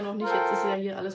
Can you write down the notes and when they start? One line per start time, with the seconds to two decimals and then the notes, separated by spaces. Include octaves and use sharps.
0.21 F4
0.23 A#4
0.26 C5
0.29 A4
0.32 G5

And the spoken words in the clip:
noch nicht. Jetzt ist ja hier alles